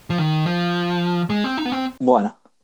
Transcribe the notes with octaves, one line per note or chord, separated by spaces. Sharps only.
F3
D#3
F3
G#3
C4
D#4
B3
C4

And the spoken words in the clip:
Bueno,